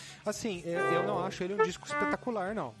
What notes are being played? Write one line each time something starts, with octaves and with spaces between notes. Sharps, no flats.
F2 C#3 E3 G4
A4
D4